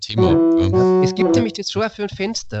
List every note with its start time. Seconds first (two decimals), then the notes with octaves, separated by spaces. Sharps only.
0.18 F#3
0.27 E3
0.73 F#3
1.19 F#3
1.26 E3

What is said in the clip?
Thema. ab, Ja. Ja. Es gibt nämlich das schon auch für ein Fenster.